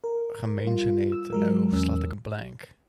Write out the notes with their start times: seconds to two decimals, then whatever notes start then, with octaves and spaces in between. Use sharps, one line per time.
0.04 A#4
0.65 G3 F4
1.12 E6
1.33 F#3 G#3 A#4
1.72 E2 C#4 E6